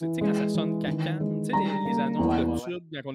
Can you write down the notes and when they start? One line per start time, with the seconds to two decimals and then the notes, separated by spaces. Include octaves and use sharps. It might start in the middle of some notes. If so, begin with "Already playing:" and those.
Already playing: E3
0.21 G#3
0.54 E3
0.87 D#3
1.20 G#3
1.53 G3 A#5
1.85 A#3
2.19 E2